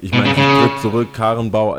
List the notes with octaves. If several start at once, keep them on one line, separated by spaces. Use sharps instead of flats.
B2
C#3
C#3